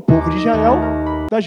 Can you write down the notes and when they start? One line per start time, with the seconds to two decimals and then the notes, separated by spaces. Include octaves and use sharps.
0.09 D#2
0.21 D6
0.37 D#5
0.53 D#2
0.67 A3
0.82 A#4
1.06 B5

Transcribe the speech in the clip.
povo de Israel das